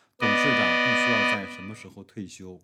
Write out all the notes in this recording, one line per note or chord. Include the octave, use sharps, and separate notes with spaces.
B3 D5 D#5